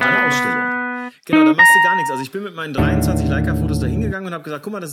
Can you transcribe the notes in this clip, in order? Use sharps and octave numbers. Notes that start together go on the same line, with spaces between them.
B3
D#4
A#5
D#2 A2 D3